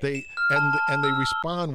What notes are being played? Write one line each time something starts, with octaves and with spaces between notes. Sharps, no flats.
E7
F6
A5
A5
A5
E6
G7